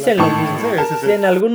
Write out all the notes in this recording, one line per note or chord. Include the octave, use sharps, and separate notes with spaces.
G#1 A2 D#4 A5 C#6
A#4 A5